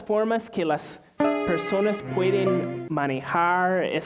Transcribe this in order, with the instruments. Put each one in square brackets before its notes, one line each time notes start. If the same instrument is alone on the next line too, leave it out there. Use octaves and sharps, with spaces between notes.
[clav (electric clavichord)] D4 E5 [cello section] G#4
[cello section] C3 F4
[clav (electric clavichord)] D5